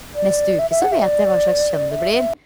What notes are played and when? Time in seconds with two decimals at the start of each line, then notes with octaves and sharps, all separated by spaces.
0.15 D5
0.59 E5
0.71 E5
0.82 F#5
0.92 E5
1.03 D5
1.91 E5